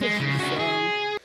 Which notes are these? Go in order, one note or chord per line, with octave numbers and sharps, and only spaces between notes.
G#3
C#3
D4 F#4
G#4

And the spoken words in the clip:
würde ich sagen.